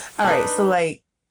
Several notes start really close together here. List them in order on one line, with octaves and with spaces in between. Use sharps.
D4 D#4 B4